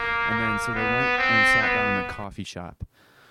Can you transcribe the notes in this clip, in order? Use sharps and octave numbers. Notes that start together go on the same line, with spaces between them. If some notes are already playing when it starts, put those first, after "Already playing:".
Already playing: A#3
A#3
B3
C4
B3